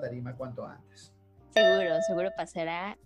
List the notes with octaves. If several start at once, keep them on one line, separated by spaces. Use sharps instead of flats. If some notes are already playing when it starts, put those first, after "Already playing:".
E5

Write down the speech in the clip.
tarima cuanto antes. Seguro, seguro pasará.